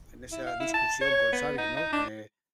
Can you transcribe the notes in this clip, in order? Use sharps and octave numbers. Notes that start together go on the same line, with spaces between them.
E4
F5
E4
A5
C#5
B3
D#4
D#4
D4